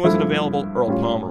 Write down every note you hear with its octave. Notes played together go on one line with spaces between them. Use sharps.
G2 F3 A3 E4
A2 G3 C#4 F4